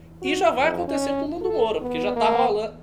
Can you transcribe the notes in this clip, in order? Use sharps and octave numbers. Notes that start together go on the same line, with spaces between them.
F#4
F2
C#4
A4
B3
A#3